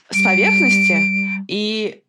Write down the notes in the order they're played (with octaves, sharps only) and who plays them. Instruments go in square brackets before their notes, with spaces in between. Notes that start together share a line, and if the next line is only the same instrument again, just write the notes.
[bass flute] G3 [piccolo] D7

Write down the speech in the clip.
с поверхности. И